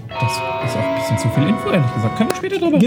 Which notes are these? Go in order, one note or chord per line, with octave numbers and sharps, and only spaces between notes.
F#4 C5 E5 A#5
A#2 C#4 E4
C#2 G3 B3 F#4 C5 F#5